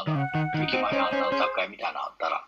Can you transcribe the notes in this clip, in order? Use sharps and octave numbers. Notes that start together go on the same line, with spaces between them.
D#3
C#3 F#5
D#3
D#3 D#4
C4
C#4 C5
C#4
C#4 G#4